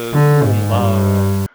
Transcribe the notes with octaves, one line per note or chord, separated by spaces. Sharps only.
D3
G#2
G2